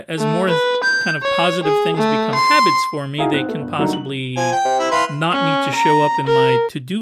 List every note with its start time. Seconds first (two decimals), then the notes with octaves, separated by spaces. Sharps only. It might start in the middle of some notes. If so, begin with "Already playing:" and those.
0.19 A3
0.49 B4
0.83 G6
1.23 C#5
1.63 G#4
1.96 A3
2.35 C6
3.18 D#4 E4 F#4 G#4 F5
3.31 G#2 C4 F#6
3.45 A3 B3
3.60 G1
3.78 D3 F#3 G3 A3 A#3 D#4
3.93 F#7
4.37 F3 G#5
4.52 G5
4.65 C3
4.79 E4
4.92 E3 B4 F5 C6
5.31 C#4
5.75 A#5
6.27 A#4